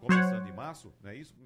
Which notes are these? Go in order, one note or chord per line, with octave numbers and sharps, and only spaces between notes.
F#3 C5 C#5 F#5